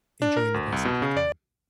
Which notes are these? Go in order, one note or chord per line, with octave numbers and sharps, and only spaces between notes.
D4
A#4
D2
C2
B2
C#3
D5